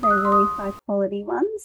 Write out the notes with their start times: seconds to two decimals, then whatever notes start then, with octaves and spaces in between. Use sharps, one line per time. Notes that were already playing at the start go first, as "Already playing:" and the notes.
0.03 D#6
0.10 F#6
0.18 E6
0.25 C6
0.32 D#6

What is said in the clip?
They're really high quality ones.